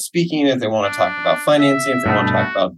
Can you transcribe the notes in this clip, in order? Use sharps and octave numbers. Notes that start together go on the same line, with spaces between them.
D4
E5
G2 B2 A3
F#4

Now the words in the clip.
speaking, if they want to talk about financing, if they want to talk about